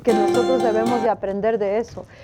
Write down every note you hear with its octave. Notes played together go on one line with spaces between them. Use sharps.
G3 C4 F4 G5
G5
F5
G5
G3 C4 D#4 G5